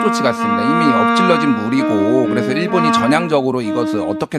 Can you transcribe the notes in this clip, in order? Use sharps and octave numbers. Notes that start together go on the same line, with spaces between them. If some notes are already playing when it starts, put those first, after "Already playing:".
Already playing: A#3
A#3
D#4
G#3
A#3
D#4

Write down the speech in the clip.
조치 같습니다. 이미 엎질러진 물이고 그래서 일본이 전향적으로 이것을 어떻게